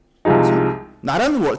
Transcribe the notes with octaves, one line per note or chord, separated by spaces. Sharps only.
C2 C3 F3 G#3 D#4